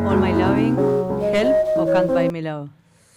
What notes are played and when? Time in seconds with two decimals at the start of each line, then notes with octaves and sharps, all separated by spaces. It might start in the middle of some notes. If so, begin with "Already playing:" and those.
Already playing: F#1
0.11 C#2 F#4
0.33 E4
0.44 C3 E4
0.55 D#4
0.77 F#3 G#4
1.10 C#2
1.21 D#5
1.42 F#4 D#5
1.65 D#5
1.76 E3
1.86 C#5
2.08 C4 C5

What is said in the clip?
All My Loving, Help o Can't Buy Me Love.